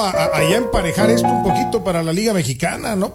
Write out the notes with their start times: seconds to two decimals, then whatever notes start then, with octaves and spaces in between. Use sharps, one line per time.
0.13 D5 E5
0.25 C#5 D#5
0.38 B4 C#5
0.50 A#4 C5
0.75 B4 C#5
0.99 A#2 F3 A#3 C5 D5
1.24 F#5 G#5
1.49 F#5 G#5